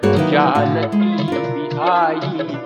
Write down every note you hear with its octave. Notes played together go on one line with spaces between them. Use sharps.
G2 A#3 F#4 G#4 C#5
D#3 F#3 A#3 B3 E4
A2 F#4 F5
G#3
F4 A#4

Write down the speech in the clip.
जानकी बिहाई